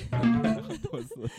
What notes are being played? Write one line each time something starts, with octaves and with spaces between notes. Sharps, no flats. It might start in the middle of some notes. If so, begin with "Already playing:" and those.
B2
A#3
D3
A3